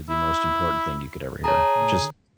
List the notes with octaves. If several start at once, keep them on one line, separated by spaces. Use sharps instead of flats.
E4
G#4 C#5 A5 A#5